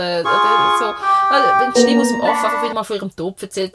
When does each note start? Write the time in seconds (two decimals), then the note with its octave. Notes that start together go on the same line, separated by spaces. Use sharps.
0.25 F4 G#4 C#6
1.02 G4 G5
1.75 A#3 B3 A#5
2.25 D4 A5 B5 C#6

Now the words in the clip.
äh, So, äh, wenn die Stimme aus dem Off einfach wieder mal von ihrem Tod erzählt.